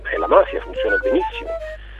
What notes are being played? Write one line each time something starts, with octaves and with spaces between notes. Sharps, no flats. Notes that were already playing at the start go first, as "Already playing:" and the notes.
D#6
A4
C#5
A#4
C5
F#6
C5
A5
A#4
E5
D#5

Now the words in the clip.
Beh, la mafia funziona benissimo.